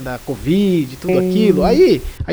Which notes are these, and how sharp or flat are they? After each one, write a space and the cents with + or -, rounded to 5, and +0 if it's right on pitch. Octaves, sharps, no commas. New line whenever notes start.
F#3 -15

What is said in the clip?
da Covid, tudo aquilo. Aí a